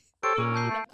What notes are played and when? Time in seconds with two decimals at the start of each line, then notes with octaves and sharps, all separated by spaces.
0.23 G4 A4 C5 C#5 E6 D7
0.38 A#2 C#4
0.54 A5 G6 C7
0.69 A3